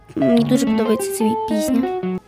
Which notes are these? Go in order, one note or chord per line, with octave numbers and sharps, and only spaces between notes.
E5
D2
C#4
A3
C5
G4
A4
D#4
C4
F#4
F#3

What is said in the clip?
Мені дуже подобається ця пісня.